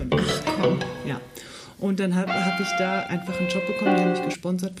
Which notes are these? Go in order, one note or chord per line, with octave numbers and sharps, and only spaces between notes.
D2
E5
D#4
B2
G#5
F5 G5
C5
D4 F#4 G4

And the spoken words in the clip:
Und ich Ach, komm. Ja. Und dann habe hab ich da einfach einen Job bekommen, die haben mich gesponsert